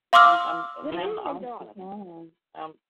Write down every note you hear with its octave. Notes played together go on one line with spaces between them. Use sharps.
F5 C6 D6 E6 F6